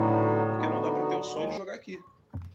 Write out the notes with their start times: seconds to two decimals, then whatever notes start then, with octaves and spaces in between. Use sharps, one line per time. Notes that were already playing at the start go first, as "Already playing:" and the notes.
Already playing: A2 D3 F#3 B3 D#4 F#4
0.57 D3 F#3 B3 D#4 F#4
1.31 D#2 D#3 G#3